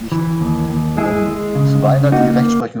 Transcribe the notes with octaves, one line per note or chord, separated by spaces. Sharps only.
E3
D#2
D#2
G#3 E4 G#4
G#3
C#3
C#3
A#3 D#4 F#4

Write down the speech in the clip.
nicht tut. Zuweilen hat die Rechtsprechung